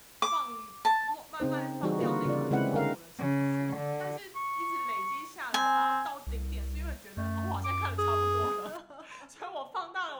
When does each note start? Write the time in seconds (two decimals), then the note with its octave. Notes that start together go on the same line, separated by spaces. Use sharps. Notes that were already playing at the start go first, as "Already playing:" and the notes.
0.22 D6
0.85 A5
1.40 C#3 C4 D#4 C5
1.83 E3 G3 D#4 F#4 G#4
1.99 D3 A#3 F4 F#4 A#4 B4
2.25 C#3 F4 D5
2.51 C#3 G#3 C4 E4 B4 F#5
2.74 D3 A#4 F5
3.17 C#3
3.75 D3
4.36 C#6
5.54 C4 G#5
6.27 C2
7.17 F#2 A3
7.65 D6
7.99 G#4